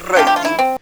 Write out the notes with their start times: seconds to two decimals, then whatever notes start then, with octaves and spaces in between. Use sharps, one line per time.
0.16 D3 F3 A3 G4
0.27 G4
0.36 F4
0.45 E4
0.59 C4